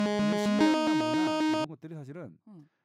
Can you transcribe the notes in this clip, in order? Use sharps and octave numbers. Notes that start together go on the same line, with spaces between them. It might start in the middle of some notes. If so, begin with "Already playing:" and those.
Already playing: G#3
D#4